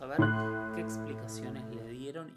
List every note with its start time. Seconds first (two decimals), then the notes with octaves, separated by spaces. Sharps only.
0.18 A2 C6 F#6